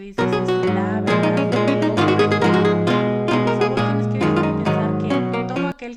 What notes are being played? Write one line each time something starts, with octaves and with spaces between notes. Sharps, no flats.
B2 F#3 A#4
G#4
F#4
G#2 F#3
A#2 F3 G#3 G#4
D#4
C#4
A#2 G#3 B3
C#4
D#4
G#2 D#3 G#3 F4
F#4
G#4
G#4
G#2 F3 G#3 A#4
F#4
G#4
B2 G#3 F4
F4
B2 G#3 D#4
A#4
G#4
A#2 G#3 G#4
F#2 D#3 G#3 F4
F4
D#4
G#2 D#3 F#3 D#4
B2 F#3 C#4
A#3
F3 C#4